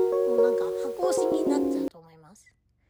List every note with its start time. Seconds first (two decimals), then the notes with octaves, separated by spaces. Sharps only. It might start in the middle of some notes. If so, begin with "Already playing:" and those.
Already playing: F#4 A#4
0.12 C#5
0.38 A#4 C#5
1.03 G#4 C5
1.17 F#4 A#4
1.32 D#4 F#4
1.46 C#4 F4